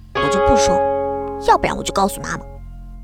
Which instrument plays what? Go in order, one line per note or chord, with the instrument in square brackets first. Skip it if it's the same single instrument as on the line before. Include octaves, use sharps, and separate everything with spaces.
[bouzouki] C#4 G#4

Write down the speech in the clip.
我就不说；要不然我就告诉妈妈。”